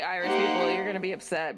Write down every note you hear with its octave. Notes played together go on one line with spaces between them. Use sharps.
A#3 D#4 G4 C5 F#5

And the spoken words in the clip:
Irish people, you're gonna be upset